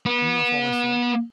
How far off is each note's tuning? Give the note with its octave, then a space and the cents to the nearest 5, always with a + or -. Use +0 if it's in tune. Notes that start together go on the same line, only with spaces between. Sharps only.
B3 -30